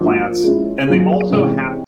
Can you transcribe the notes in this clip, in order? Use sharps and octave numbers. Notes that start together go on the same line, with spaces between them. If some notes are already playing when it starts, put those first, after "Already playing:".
F3 A#3 D4 F#4
G#3 C#4 E4
F#3 A#3 D4 F4 G#4
C3 E3 G#3 C#4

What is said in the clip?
plants. And they also have